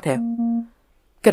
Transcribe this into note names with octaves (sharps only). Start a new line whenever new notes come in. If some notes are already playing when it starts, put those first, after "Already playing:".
A#3
A#3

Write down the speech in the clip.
theo. Cái